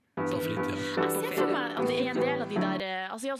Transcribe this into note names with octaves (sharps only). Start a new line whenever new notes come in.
G2 E3 B3
G2 E3 B3
E3 G3 D4 F#4 A4
E3 G3 D4 F#4 A4
A2 E3 G3 B3
A2 E3 G3 B3
D3 F#3 A3 E4